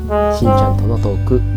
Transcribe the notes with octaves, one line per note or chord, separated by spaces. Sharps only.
G#3
C4